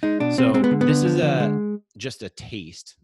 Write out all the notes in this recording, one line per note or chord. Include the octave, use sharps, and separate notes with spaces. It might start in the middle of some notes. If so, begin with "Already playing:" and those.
G#3 D#4
B2 D4
B2 C4
G#3 C4
B3
D3
B3
D3
F3
D3
G#3